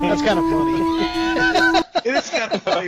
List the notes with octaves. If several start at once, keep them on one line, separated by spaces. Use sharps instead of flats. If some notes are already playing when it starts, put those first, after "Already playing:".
Already playing: D4
E4
E4
E4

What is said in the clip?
That's kind of funny. it is kind of funny.